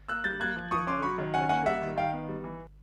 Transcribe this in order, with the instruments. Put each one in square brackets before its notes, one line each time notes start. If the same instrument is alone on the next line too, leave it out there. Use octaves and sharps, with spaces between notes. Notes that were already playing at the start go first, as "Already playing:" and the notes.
[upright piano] A#3 E6 F#6
G3 G6 A6
A#3 F#6 G#6
F3
F3 C#6 D#6
C#4 C6 D6
F#3 B5 C#6
D#3
C#4 F#5 G#5
A#3 F#5 G#5
G3 E5 F#5
D#3
D#3 F5 G5
B3
G3
E3